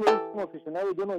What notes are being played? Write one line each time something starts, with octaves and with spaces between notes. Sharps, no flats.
E3 G4 A4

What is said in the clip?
lo dices como aficionado, yo no